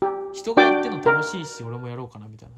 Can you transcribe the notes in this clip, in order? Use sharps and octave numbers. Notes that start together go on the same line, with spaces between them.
G4
D4 F#4 D5 G5 D6
A#4